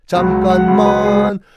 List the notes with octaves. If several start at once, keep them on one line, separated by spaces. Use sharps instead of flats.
C#2 B2 F#3 F#4
F#5
C#2 B2 F#3
B4
G#4